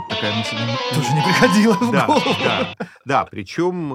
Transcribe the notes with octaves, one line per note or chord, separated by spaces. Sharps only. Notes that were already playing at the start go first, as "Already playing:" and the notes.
Already playing: A#5
A3
A3
A#3
D4
C#4
C#4
C4
B3
G#5
A5
B3 A#5
C4 B5
B5
B3 A#5
E3
F3
E3
F3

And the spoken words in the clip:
Такая мысль мне тоже не приходила в да, голову. Да, да, причем...